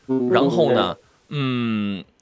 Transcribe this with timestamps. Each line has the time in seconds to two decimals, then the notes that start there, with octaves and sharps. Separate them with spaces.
0.09 C3
0.20 B2
0.30 F#3
0.40 C#3
0.51 A#2